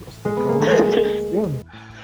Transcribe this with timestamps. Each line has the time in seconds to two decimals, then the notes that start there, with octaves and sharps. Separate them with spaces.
0.25 G#3
0.37 B3
0.49 A#3
0.60 A3
0.71 G#3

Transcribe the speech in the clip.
Hostia, acabó una relación.